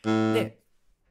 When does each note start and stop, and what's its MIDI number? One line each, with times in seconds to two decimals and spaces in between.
0.06 0.43 45